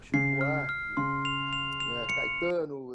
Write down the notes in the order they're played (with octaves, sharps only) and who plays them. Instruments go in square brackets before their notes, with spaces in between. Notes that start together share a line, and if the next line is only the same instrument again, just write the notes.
[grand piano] C#3 [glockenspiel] C7
[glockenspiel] F6
F6
[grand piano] C#3 [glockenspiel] C6
[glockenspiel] F7
F7
F7
C#7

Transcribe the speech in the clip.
Chico Buarque, Caetano,